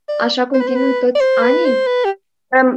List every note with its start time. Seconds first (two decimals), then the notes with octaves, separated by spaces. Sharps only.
0.09 D5
0.54 C5
0.61 B4
0.68 C5
0.76 B4
1.15 D5
1.21 C5
1.42 B4
1.65 C5
1.87 B4
2.05 G4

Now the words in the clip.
așa continui toți anii? Um,